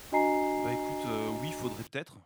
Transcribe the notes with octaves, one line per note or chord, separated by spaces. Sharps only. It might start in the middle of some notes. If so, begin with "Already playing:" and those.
D4 F#4 D#5 G#5 A#5 C7